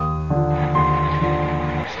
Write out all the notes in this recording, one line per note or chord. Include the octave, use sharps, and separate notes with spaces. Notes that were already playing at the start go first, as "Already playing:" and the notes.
Already playing: D#2 D#6
D3 F3
D#2 C6
D3 F3